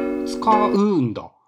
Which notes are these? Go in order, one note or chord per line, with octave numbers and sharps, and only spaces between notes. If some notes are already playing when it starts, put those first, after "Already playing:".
Already playing: B3 D4 F#4 A#4 C#5
B3 F#4 A#4 C#5